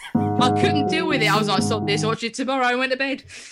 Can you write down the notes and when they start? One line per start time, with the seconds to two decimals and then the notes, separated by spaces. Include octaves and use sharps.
0.15 G#2
0.39 G#2
0.62 G#2
0.86 F#3
1.10 D#3
1.34 G#3
1.58 G#2
1.82 D#3